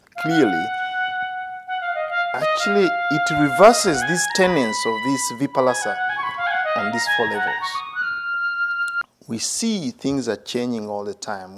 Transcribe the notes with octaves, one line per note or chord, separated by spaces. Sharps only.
F5
F#5
F5
F#5
F#5
F5
D#5
F5
D#5
F5
F5
D#5
F5
F#5
G#5
G#5
A#5
B5
B5
G#5
F#5
F#5
G#5
C#6
B5
F5
G#5
F#5
D#5
F5
A#5
G#5
A#5
F#5
A#5
C#6
D#6
F#6
F6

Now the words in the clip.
clearly, actually it reverses these tenets of this vipallasa on these four levels. We see things are changing all the time.